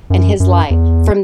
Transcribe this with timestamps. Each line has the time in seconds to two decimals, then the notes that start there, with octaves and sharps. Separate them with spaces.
0.10 F#2
0.40 F#2
0.70 E2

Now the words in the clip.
and His light from